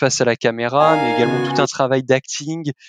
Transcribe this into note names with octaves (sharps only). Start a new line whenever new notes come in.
D#4 A#4 D5 D#5 F5 G#5
C#3 B3 F#4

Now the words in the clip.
à la caméra, mais également tout un travail d'acting,